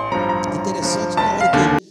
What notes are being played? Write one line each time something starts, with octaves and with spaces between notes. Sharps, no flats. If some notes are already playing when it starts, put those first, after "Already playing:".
Already playing: A1 C6
G2 F3 A#5
A#5
A1
G2 F3
F1 A5
F5
D#2 D3